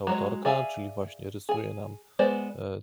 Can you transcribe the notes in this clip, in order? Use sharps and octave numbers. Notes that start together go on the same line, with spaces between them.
F#3 G#3 C#5
G#4 D5 E5 F5 G#5
G#4 G#5
G#3 B3 C5 D5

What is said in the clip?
autorka, czyli właśnie rysuje nam e,